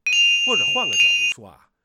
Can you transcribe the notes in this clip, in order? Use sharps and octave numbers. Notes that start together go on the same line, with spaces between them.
D#7
F7
F7
D#7